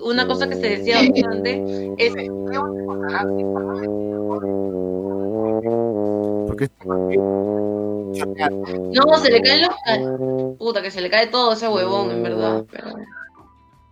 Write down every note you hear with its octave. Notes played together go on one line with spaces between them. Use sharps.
F#2
G2
G2
G2
G#2
G2
F#2
G2
A2
A#2
G#2
F#2
G2
G#2
G2
G2
F#2
F#2
G2
C3
C3
A#2
A2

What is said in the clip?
una cosa que se decía bastante es... Porque no, se le cae los... Puta, que se le cae todo ese huevón, en verdad. Pero...